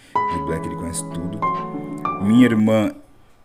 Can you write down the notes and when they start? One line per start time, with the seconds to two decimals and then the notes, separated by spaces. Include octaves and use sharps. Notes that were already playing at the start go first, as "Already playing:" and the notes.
0.15 G#3 B5
0.31 C#4
0.48 E3
0.63 E3
0.80 G#3
0.95 C#4
1.11 E3
1.27 E3
1.42 F#3 C6
1.58 A3
1.74 D3
1.90 D3
2.05 F#3 D6
2.21 A3
2.37 D3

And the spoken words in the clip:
de black, ele conhece tudo. Minha irmã